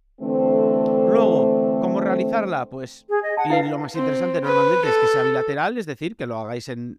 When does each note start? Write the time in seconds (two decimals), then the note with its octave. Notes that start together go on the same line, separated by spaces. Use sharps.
0.20 D3 E3 A3 C4
3.09 G#4
3.23 D#5
3.37 F#5 A5
3.50 E4 B4 F5
3.95 C4
4.45 B4
4.84 A4